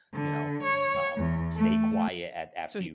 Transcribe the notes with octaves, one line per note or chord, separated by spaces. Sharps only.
D3
C#5
E2
A3